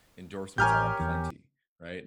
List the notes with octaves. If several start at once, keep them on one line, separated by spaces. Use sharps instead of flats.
A1 G4 A#4 C#5 G#5 F6 G6
E2